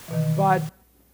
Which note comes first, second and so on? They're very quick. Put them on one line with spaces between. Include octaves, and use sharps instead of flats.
E3 B2 D#3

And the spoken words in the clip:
but